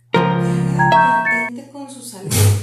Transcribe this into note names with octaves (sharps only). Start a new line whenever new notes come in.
C#2 F3 A#4
G5 A#5 G#6
E5 A#5 C#6 G6
A6 C#7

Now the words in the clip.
que haga, que atente con su salud.